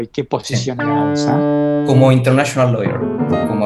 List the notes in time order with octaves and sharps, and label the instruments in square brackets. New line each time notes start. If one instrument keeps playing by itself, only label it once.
[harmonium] D3 [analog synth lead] D4
[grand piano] G1
B2 G#3 A3
B2 D3 A#3 B3
F2 A3 D4 G4 D#5 F5
A#3 D#4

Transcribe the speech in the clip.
¿y qué posición era esa? Como international lawyer, como